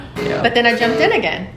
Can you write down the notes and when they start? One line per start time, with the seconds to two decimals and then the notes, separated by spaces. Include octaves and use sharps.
0.16 E2 D3 F#3 B3 G#4
0.70 B4
0.80 D3 A3 E4 A4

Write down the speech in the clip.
Yeah. Yeah. But then I jumped in again.